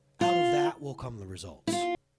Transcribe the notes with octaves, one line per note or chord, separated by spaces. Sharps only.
F4
E4
F4